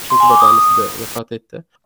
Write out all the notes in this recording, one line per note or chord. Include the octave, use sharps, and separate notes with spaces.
C6
G#5
D6
D#6